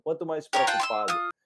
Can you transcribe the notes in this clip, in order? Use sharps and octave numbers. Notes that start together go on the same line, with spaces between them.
G4 A#4 C#5
F4 F#5 G5 A5
C6 D6 E6
F4 D#6